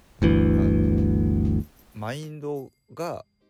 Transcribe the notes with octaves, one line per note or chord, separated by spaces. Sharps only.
G1 D2 E3